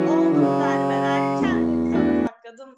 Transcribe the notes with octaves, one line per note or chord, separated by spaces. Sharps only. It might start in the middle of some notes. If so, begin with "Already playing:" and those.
Already playing: E3 F#3 C#4 F#4
D3
C#3
E2
E3 A3 D4 F#4